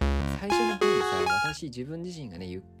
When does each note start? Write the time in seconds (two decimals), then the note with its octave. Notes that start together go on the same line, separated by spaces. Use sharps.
0.01 C#2
0.50 F4 G#5
0.81 F#4 G#4
1.26 G#5 F6